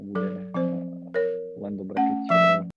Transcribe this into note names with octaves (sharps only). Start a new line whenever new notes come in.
F#3 A4
F3 C4 C5
A#4 C#5
A3 C#4 F#5
F3 E5